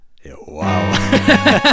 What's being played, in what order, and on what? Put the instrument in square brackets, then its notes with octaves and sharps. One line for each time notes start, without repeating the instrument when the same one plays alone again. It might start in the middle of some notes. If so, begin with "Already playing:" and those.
[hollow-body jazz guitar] G2 [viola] E3 D#4
[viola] C#5 G#5